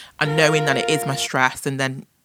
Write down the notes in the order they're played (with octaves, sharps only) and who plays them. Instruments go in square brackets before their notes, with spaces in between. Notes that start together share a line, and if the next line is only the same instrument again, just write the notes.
[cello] F4 A#4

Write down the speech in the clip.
And knowing that it is my stress, and then